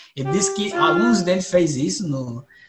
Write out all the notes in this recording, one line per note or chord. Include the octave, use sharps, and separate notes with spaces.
G4
F4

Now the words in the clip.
Ele disse que alunos dele fez isso no,